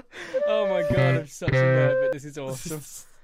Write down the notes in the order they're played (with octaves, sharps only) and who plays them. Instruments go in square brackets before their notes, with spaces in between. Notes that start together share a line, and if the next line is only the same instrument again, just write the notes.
[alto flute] C5
D5
[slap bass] B2
C3
B2
[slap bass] C3 [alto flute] C5